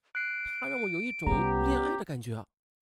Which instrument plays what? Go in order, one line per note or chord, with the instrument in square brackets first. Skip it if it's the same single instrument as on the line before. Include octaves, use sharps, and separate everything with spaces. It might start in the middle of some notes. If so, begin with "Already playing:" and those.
[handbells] F#6 C7 [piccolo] D7
[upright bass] C2 F4 [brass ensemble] B3 C#4 G4 [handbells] A#5